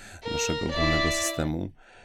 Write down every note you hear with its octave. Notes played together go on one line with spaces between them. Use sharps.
A#4
E4 D5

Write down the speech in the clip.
naszego ogólnego systemu.